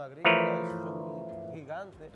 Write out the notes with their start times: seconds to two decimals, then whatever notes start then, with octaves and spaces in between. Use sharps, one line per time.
0.24 E3 F3 A3 A#4 B4 C#5